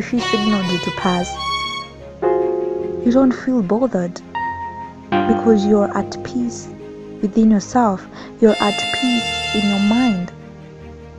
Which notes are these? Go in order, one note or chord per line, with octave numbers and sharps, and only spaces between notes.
F#4
B4
G5
C#6
F4 F#4 G#4 C5
A#5
G2 F4 G5
A4 F5